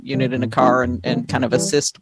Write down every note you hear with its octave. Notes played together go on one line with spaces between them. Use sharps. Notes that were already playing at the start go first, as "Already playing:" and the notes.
C3 D#3 G3
A2
F3 A3 C#4 E4
F2
D3 F3 A#3
G2
E3 G3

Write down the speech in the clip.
unit in a car and, and kind of assist